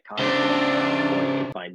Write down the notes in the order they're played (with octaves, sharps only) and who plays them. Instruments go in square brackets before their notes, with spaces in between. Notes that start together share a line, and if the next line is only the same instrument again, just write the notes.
[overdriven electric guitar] C#3 C5 [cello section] D4